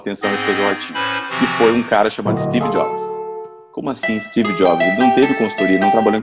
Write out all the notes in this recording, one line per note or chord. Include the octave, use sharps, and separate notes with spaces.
G#2 B3 C4 G#4 D#5
A2 C#4 B4 C5 B5
C3 E3 F3 C4 F#4
D1 A#2 F#3 E4
D#5
G#4 A4 F5 C6
F#4 A4
E5
G#4
G5
E5
G4
A4
E5
G4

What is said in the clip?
atenção a escrever o artigo, que foi um cara chamado Steve Jobs. Como assim Steve Jobs? Ele não teve consultoria, não trabalhou em